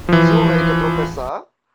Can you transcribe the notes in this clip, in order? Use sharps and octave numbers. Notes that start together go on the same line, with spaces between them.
E3 F3